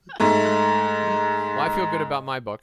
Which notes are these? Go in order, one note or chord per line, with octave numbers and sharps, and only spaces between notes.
G#2 A3